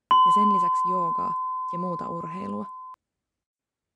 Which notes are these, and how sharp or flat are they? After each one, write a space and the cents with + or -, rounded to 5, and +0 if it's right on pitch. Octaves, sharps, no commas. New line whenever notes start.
C6 -40